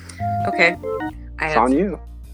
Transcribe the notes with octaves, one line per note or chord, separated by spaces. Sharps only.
G#2 F5
D#4 F4 A#5
A4 C5
D#4 F#5 A#5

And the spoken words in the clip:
Okay. I It's have on you.